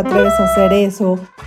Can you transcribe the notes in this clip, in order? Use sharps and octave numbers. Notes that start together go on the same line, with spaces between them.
C4
F#4
B4
E5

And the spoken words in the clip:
atreves a hacer eso?